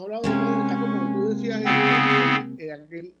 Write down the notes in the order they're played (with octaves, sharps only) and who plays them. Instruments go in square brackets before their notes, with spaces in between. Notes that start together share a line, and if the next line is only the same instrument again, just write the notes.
[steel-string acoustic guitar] C3 G#3 A#3 [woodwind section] C#4
[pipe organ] C#3 B3 C4 [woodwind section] G#4